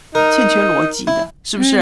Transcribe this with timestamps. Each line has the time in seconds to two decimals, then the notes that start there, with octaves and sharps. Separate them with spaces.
0.15 D#4 A#4
1.07 E4